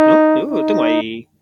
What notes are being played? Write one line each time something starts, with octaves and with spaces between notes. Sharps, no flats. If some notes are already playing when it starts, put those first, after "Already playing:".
Already playing: D#4
D#4